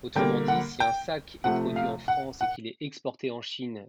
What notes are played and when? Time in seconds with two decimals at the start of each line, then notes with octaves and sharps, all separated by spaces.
0.15 D3 G3 A#3 G5
0.48 F#5
0.80 G5
1.44 C3 F3 A3 F#5
1.76 F5
2.08 F#5
2.41 F#5